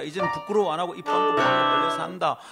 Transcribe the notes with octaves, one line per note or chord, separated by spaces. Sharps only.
D5 A#5
A2 D4 A4 D#5
C3 C4 E4 B4 C#5 D#5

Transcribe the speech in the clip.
이제는 부끄러워 안 하고 입 방긋방긋 벌려서 한다.